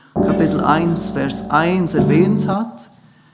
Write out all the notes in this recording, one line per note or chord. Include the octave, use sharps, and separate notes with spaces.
A1 G2 F#3 A3 D4
G2 D3 F#3 A3